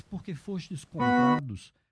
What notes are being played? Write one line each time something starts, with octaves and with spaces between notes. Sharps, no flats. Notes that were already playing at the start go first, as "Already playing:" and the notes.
B3 F#4 B5